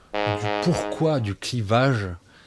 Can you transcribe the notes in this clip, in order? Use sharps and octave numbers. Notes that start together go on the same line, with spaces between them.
G#2
G#2
G#2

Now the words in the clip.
du pourquoi du clivage